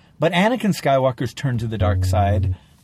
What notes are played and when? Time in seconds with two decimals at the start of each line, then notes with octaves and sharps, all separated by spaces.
1.80 F#2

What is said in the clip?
But Anakin Skywalker's turn to the dark side